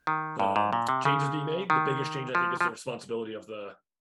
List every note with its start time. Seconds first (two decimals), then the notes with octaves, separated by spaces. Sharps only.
0.07 D#3
0.40 G2
0.56 G#2
0.73 A#2
0.89 C3
1.05 C#3
1.70 D#3
2.35 F3
2.61 F3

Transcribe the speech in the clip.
um, changes being made. The biggest change I think is the responsibility of the